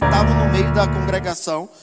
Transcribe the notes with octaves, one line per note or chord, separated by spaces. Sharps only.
D2 A#2 D5 A#5 G#6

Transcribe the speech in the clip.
estava no meio da congregação